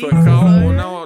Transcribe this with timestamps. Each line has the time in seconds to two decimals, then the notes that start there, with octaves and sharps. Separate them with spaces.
0.12 E3
0.26 B2
0.41 F3
0.57 F1